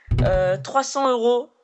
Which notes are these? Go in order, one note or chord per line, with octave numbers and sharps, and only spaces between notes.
A#2
B2
D#3
C#3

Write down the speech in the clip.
euh, 300 euros